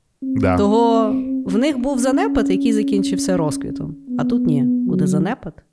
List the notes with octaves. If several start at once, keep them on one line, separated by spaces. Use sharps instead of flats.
C4
C#4
B3
F#3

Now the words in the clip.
Да. Того в них був занепад, який закінчився розквітом. А тут ні, буде занепад